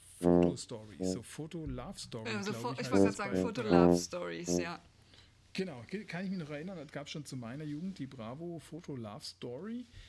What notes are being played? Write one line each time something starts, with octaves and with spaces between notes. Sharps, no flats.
F2
F#2
G2
F#2
F2
F2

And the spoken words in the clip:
Fotostories, so Foto-Love-Stories. Also, ich heißt wollte gerade sagen, bei Foto Bravo. Love Stories, ja. Genau, ge- kann ich mich noch erinnern, das gab es schon zu meiner Jugend, die Bravo Foto Love Story.